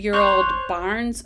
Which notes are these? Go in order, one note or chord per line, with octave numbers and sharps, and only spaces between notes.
C5 C#5 F#6